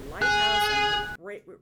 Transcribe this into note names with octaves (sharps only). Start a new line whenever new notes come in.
G#4 F#6